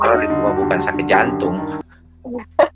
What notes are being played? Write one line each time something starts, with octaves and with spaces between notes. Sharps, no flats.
F#4
G2 D#4
D3 D#4
G2 F#4
G4
D3 F#4
G2
D3
F#2 G4
D3
G2
D#3